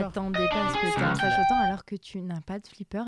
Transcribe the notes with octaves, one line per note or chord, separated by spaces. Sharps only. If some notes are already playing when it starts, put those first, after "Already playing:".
D#5
D4
G#4
C#2
G5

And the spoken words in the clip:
s'attendait pas à ce que t'en saches autant alors que tu n'as pas de flipper